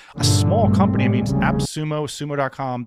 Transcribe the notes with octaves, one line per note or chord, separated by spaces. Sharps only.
G2 A#2 D3
A#1 G2 A3 C4
A2 G3 G#3
F1 D2 C#3 G3